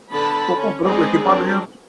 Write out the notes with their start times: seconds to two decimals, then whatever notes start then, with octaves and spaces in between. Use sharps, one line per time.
0.11 D3 B3 A5 B5
0.55 C#4
0.85 G#3 C4 D#4 G#4 B4 D5
1.24 F#3 C4 D4 A#4